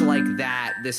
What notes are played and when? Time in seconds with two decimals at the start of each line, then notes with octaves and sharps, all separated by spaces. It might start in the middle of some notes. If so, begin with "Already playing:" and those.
Already playing: G3 B3 D4
0.15 G6 A6
0.50 G#6 A#6
0.68 G6 A6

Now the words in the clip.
like that this